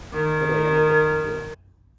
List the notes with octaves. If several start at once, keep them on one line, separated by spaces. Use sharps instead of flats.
D#3